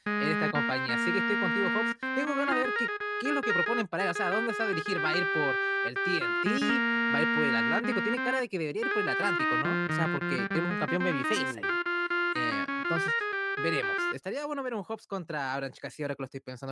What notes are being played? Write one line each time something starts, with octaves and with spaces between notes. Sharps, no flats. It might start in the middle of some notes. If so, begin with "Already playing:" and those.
G#3
A#3
C4
A#3
C4
C#4
F4
D#4
G#4
A#4
G#4
G#4
G#4
G#4
A#4
G#4
G#4
G#4
G4
G#4
G4
G#4
G#4
G4
F4
G4
G4
F4
G#3
G#3
A#3
G#3
A#3
C4
G4
G#4
G4
F4
D#4
F3
D#3
F3
F3
G3
G3
F3
G#3
C4
C4
C#4
D#4
C4
G4
F4
F4
F4
D#4
C#4
C#4
F4
G4
A#4
G#4
G4
G#4
G4
F4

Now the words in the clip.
en esta compañía. Así que estoy contigo, Hobbes. Tengo ganas de ver qué, qué es lo que proponen para él. O sea, ¿dónde se va a dirigir? ¿Va a ir por el TNT? ¿Va a ir por el Atlántico? Tiene cara de que debería ir por el Atlántico, ¿no? O sea, porque tenemos un campeón babyface mm. ahí. entonces, veremos. Estaría bueno ver un Hobbs contra Orange Cassidy ahora que lo estoy pensando.